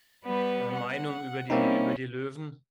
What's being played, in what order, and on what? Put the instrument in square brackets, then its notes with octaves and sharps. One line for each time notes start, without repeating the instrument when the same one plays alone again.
[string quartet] G3 B3 B4
F#5
[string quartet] G3 C#4 E4 [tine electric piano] A#3 C4 D#4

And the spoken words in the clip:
äh, Meinung über die, über die Löwen.